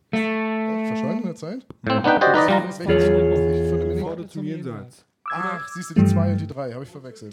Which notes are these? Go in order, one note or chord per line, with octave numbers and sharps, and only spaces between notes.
A3
A2 C4
B3 D4 D#4 B4 G5
F#4 G4 C5 D5 D#5
D#4 B4 D5 D#5
G3 F4 A#5
E2 F4 G#4 C#5
D6 E6 G#6
G2 E3 F3 G3 A3